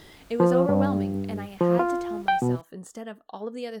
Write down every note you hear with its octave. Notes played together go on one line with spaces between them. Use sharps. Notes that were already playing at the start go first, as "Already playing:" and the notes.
F3
G2
F3
F4
G5
B2